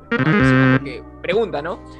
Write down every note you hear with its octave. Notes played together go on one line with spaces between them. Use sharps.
A#3
C3
D#3
G#3
C3